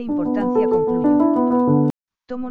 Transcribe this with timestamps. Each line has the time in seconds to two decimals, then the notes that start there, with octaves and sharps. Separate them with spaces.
0.09 D4
0.25 B3
0.40 B3
0.55 A4
0.71 A4
0.87 B3
1.04 D4
1.20 E4
1.36 B3
1.50 B3
1.67 D3